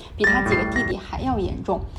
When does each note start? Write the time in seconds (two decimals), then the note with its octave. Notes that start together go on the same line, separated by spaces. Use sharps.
0.24 A6
0.27 G3 A#6
0.46 A2
0.52 C7
0.63 A2
0.76 A#6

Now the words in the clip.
比他几个弟弟还要严重？